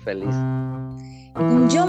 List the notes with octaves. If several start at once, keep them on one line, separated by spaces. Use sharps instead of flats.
C3
E3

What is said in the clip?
feliz. Yo